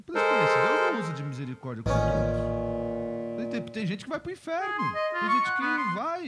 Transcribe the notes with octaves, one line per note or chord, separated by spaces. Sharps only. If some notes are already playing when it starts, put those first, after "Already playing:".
G#3 A4 A#4 C5
A1 A#2 D#3 B3 C#4
G#4
C6
D#5
F4
C#6
F#5
B3
C6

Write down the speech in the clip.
pela experiência. Deus não usa de misericórdia com todos. Tem, tem, tem gente que vai pro inferno. Tem gente que vai.